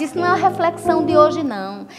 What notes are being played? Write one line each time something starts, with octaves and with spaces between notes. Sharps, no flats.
A2 E3 G#3 B3
A2 E3 G#3 B3 F4
F4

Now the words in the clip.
isso não é uma reflexão de hoje, não.